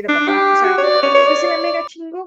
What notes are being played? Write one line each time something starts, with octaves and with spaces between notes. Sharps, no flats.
D4
G4
F#4
C#5
D5
C#5
C#5
D5